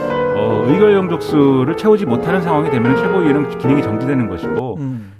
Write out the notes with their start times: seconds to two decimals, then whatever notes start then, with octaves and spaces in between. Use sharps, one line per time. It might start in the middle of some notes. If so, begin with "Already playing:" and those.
Already playing: D3 F#3 A#3 D4 F4 B4 C5
0.10 B4
0.30 B4
0.50 G#2 D#3 G#3 B4
0.69 A4
0.88 A4
1.08 G#4
1.28 E3 G#3 B3 G4
1.48 G#4
1.68 A4
2.07 C3 F3 A3 D4 F4 G#4
2.26 G4
2.46 G#4
2.66 A4
2.85 C3 F3 A3 A#4
3.05 G#4
3.25 G4
3.64 E3 G3 B3 D#4 A4
4.43 C3 D#3 G#3 C4 A#4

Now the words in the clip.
어, 의결 용적수를 채우지 못하는 상황이 되면 최고위원은 기능이 정지되는 것이고 음.